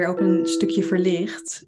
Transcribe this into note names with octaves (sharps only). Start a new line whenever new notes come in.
E4 B4